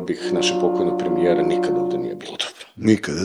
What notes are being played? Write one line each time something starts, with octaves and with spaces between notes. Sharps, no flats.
F#3 D4 F4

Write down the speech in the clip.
bih naše pokojnog premijera, nikada ovde nije bilo dobro. Nikada,